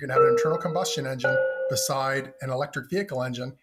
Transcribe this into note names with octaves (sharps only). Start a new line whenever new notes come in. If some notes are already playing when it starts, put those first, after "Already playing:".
A#4
C5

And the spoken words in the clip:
going to have an internal combustion engine beside an electric vehicle engine.